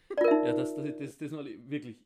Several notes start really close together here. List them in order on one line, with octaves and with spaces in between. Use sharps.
D5 F4 A#4 E5 D#4